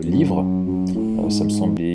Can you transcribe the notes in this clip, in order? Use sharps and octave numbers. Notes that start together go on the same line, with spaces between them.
F2
F#2
F#2
A2
G#2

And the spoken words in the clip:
livre. ça me semblait